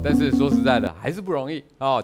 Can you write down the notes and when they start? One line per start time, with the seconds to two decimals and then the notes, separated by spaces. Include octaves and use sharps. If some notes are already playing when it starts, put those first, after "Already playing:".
Already playing: E1 E2
0.09 D4
0.12 B3 C#4
0.32 B3 C#4
0.51 A#3 C4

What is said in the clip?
但是说实在的，还是不容易哦。